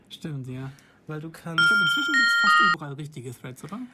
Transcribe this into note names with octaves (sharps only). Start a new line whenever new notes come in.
F6
G7
A#6
D#6